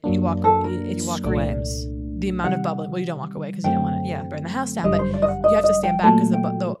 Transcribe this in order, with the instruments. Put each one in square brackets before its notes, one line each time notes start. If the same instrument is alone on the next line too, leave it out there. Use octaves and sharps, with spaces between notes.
[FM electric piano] F#2 F#3 A#3 D4
[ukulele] A4
A#4
[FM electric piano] C2 A#2 A3 D4 [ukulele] D5
[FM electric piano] C3 D#3 G3 [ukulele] F#5
[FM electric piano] F#2 D3 F#3 A3 C4 [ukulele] G5
[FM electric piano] G1 F#2 D3 G3 [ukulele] D#5
[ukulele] C5
D5
D#5
F#5
D#5
D#5
G5
[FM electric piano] A#2 F#3 A3 [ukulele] A5
[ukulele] G5